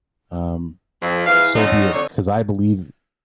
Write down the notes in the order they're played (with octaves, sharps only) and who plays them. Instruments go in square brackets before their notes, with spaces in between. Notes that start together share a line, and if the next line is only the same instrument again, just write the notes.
[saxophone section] F2
E2 E3 F5
F3 F#3 C4 C#4 D#4
F2 D3 C#5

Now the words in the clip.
um, so be it. Because I believe